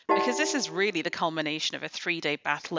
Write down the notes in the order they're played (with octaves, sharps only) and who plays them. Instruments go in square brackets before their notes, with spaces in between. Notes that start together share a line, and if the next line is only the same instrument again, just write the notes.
[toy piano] E4 G4 D5 D#5 F#5 A5